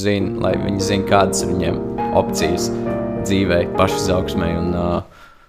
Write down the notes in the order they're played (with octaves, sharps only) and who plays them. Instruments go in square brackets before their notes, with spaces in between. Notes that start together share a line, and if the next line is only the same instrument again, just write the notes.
[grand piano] A#2
C2
A#3
G3
A#2
C2
A#3 G#5
G3
D#5
F5
A#2
C2 D5
A#3
G3
D3 G#4
A#4
G#4
D2
G#3
F3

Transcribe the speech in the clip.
zinātu, lai viņi zinātu, kādas ir viņiem opcijas dzīvē, pašizaugsmē un uh,